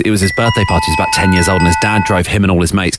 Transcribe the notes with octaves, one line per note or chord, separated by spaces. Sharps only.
B6
B5
A5
A5
F#6
B6
A5
A5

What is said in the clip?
It was his birthday party. He was about ten years old, and his dad drove him and all his mates